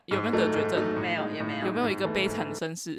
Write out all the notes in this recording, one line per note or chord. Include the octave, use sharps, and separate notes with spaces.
G#2
F#3 A3 D#4
G#2
F#3 A3 D#4
A2
G#3 D#4
A2
G#3 D#4
G#2
E3 A3
G#2